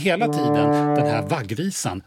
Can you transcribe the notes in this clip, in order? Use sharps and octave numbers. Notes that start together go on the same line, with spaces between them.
D3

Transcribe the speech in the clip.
hela tiden den här vaggvisan